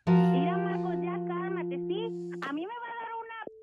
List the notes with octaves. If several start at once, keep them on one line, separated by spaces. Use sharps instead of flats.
F3 F4 F#4 A#4